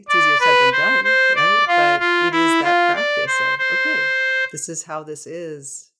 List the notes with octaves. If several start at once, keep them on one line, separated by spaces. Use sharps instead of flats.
D5
B4
C5
C5
D5
F4
F4
E4
F4
D5
C5
C5